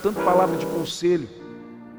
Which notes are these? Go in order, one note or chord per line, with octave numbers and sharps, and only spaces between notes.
E3 G3 C#4 E4 A#4 B4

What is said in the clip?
tanta palavra de conselho,